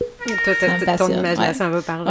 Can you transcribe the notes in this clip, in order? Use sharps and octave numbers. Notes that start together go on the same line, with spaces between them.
A#4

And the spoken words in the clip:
Toi, ton imagination va parler.